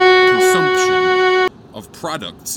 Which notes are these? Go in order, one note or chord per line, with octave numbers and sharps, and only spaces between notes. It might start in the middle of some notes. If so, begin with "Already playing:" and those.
Already playing: F#4
F#4